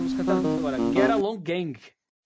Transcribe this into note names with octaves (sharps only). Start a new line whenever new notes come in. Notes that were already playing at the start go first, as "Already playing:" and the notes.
Already playing: C4
F#3
D#3
A#2 C#4
C3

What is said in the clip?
vamos cantar juntos agora. Get Along Gang.